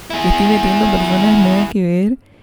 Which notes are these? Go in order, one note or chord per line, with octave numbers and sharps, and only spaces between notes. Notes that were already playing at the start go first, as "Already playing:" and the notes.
E4 G#4